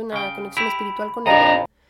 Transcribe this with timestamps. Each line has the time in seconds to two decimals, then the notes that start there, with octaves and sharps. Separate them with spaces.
0.12 C#3 G5
0.57 E4 G4 B5
1.26 A#1 F2 D4 D#5 A#5